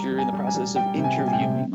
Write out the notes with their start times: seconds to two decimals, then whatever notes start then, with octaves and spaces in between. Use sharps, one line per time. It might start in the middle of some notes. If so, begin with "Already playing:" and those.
Already playing: G3 A#5
0.12 G3
0.18 G#5
0.33 G3
0.47 G#5
0.55 G3
0.76 G3 G5
0.97 C3
1.04 G#5
1.18 G3
1.27 G#5
1.33 G5
1.40 C3